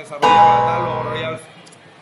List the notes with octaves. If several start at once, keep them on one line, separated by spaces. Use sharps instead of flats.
B1 G#2 B4 G#5 A#5 B5